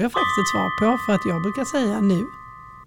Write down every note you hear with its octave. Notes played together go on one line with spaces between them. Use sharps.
C6 D6 D#6 A6 B6 G7